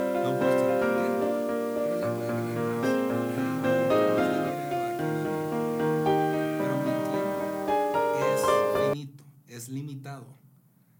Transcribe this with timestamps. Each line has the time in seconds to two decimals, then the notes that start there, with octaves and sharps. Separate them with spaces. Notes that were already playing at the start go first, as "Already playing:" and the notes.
Already playing: G3 C4 F4 C5
0.15 F4
0.41 G3 C4 C5
0.69 F4
0.81 A#3 A#4
0.96 F4
1.22 D4
1.49 A#3
1.76 D4
2.03 A#2
2.29 A#2
2.56 A#3
2.83 G#3 C4 C5
3.10 A#2
3.38 C4
3.63 A#2 C4 C5
3.90 G#3 D#4 D#5
4.17 C4 F4 F5
4.45 F4
4.71 F4
4.99 D#3
5.25 D#3
5.52 A#3
5.80 D#3
6.06 D#4 G4 G5
6.33 D#4
6.60 G3
6.86 D#4
7.14 G3
7.40 D#4
7.67 D4 G#4 G#5
7.94 D4 A#4 A#5
8.21 G#3 C5 C6
8.43 C6
8.48 G#3 D5 D6
8.75 G#3 D5 D6